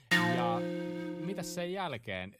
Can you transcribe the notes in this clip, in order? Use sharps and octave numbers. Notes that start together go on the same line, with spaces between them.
F3 D#4 A6 A#6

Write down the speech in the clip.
Ja mitä sen jälkeen?